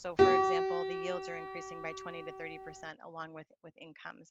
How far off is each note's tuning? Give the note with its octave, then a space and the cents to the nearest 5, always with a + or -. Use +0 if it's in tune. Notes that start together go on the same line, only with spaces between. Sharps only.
G4 -45